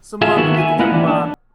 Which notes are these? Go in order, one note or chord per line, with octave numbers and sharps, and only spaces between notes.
F4 G#4 A4 E5
D#3 A#3 B3 E4 F#4
E5 G#5
A#3 E4 F4 D#5 F#5
E3 G3 D4
D4